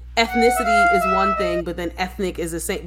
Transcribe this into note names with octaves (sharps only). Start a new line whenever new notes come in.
F#5
E5
F5
E5
D#5